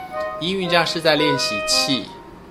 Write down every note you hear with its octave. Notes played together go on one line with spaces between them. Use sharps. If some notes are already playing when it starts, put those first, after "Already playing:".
Already playing: F#5
D#5
F#5
C5 E5
D#5
D#5
B4 D#5
D#5
C4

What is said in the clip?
阴瑜伽是在练习气，